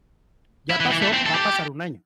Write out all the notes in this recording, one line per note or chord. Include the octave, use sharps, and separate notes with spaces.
E4
E3
E3
A3
C4
A4
G4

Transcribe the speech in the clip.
Ya pasó, va a pasar un año.